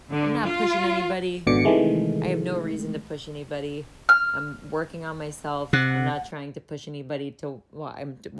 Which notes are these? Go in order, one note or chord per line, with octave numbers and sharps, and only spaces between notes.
D3
F4
G#1 B2 D3 D6 C#7
C3 D#3 E3 G#3 A3
F6
C3 F#5